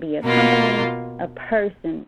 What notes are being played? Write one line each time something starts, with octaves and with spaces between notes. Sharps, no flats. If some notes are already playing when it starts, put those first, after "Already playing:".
B2 A#3 F4